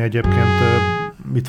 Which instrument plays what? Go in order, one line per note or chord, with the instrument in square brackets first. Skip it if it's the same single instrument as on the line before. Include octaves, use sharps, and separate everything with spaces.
[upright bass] F#2 D3 [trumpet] G#4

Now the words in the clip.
egyébként mit